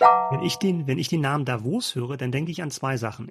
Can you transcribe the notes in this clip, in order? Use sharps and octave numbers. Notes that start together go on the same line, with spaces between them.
B4 E5 F#5 A5 A#5 D6